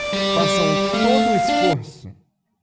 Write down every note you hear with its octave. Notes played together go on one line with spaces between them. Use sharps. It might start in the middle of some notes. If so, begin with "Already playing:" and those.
Already playing: D5
G3
G3
A3 F5
D4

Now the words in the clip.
façam todo o esforço